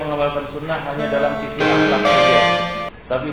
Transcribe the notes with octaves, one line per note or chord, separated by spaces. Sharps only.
A3
D#3 G#4 C5
C5 D5 F5